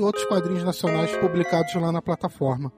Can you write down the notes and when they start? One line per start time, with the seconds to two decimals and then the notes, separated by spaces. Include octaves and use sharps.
0.14 G#4 C5
0.87 A3 G#4 D#5 C7 D7
1.13 F#4 C5
1.44 F5 B6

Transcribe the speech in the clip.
outros quadrinhos nacionais publicados lá na plataforma.